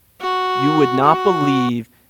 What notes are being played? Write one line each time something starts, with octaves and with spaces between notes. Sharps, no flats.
F#4
F#4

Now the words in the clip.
You would not believe